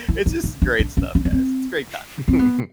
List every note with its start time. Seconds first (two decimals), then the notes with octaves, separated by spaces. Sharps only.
0.08 E4
0.26 D#4
0.44 D#4
0.62 D4
0.79 D4
0.97 C#4
1.15 C#4
1.25 C#4
1.32 C4
2.28 C4
2.39 B3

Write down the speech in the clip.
It's just great stuff, guys. It's great content.